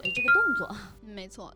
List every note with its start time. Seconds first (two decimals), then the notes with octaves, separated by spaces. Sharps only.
0.05 F7
0.17 D#7
0.28 F6